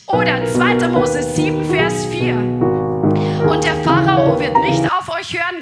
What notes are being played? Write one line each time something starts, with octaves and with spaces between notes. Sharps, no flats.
B1 B4
A#4
B2
A#4
D#2 B4
D#3
F#4
B1 G#4
B2
G#1 F#4
G#2 D#3
A#4
D#2 G#4
C#3 E3
C#5
D#2 B4
A#5
C#3 E3